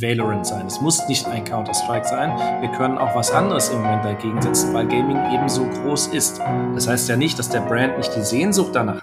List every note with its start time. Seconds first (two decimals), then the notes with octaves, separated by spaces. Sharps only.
0.20 A#2 F3 G#3 G#5
0.47 F#5
0.72 G#5
0.99 F5
1.24 F#2 F3 G#3 F5
1.51 F#5
1.68 G#5
1.76 F#5
1.93 D#5
2.05 F5
2.17 F#5
2.28 A#2 F#3 G#5
2.40 F5
2.46 F#5
2.63 G#5
2.81 F#5
3.00 D#5
3.06 F5
3.27 B4
3.33 A#2 G#3 C#5
3.58 D#5
3.84 F#5
4.37 D#2 D#3 F#3
4.90 G#5
5.15 F#5
5.25 G#5
5.34 F#5
5.41 G#2 F#3
6.40 F5
6.45 C#2 B2 F#3 F#5
7.49 F2 C#3 F3 G#3 F5
7.66 D#5
7.84 B4
7.95 C#5
8.02 D#5
8.54 G#2 F#3